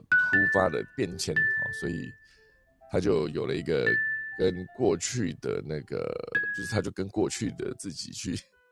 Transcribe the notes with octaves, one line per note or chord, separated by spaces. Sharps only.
F#6
A6
A6
A6
G#6